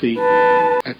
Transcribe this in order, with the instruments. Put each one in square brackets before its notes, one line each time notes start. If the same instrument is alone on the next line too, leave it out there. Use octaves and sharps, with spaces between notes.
[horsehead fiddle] B4 A5